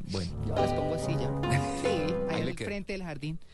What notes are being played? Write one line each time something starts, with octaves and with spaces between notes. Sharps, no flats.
G#1 D2
B3 G4 D#5
C#2 C#3 G#3
F#2 C#3 B3 F4
F3 G3 C4 F4 B4